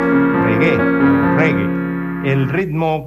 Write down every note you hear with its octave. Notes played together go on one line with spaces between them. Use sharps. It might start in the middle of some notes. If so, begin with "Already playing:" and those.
Already playing: F3 A#3 C#4
C#3
F3
A#3
C#4
C#3
F3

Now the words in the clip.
Reggae o Reggae, el ritmo